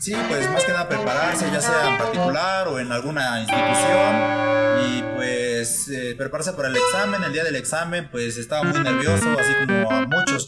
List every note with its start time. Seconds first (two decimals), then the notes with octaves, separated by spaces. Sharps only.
0.13 A2
0.40 F#4
0.57 C5
0.91 G#3
1.07 B3
1.21 D#2
1.39 F#2
1.62 A#3
1.83 G4
1.99 A3
2.14 F3
3.49 A2 D4 C#5 D5 G5
6.74 B4 B5 E6
8.63 F3
8.75 E4
8.87 C4
9.07 G2
9.21 A#3
9.38 G#4
9.69 G3
9.90 C4
10.12 F#5
10.27 C#4